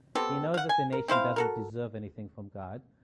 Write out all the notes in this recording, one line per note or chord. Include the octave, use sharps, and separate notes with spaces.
B3 C4 G4 A4
F5 F#5
G#5
A#4
C4 E4 C5 F5
F#4 A4 A#4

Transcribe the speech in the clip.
He knows that the nation doesn't deserve anything from God,